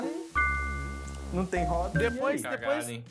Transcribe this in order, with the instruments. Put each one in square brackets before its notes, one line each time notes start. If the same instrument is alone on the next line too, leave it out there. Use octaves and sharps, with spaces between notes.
[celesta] E4
[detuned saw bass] C#2 [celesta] D6 F#6 C7
[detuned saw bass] B1 [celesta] F5
[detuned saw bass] D#2 [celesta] G6